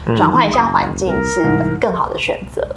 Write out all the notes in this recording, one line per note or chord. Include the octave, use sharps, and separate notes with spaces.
D#3 E3
F#1 D#6
C2 A#4
C2 G#2 E3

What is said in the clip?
转换一下环境是更好的选择。